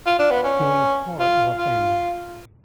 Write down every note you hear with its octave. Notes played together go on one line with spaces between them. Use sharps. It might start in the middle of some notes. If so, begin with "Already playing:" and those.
F4
D4
B3
C#4
F4
F4